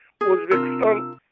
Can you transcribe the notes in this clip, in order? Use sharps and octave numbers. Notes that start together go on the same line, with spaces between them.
G#4
C3 D4 F4 A#4 E6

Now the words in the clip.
O'zbekiston